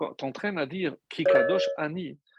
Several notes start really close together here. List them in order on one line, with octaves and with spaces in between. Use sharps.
C#5 A#4 D#5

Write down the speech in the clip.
t'entraînes à dire Ki Kadosh Ani,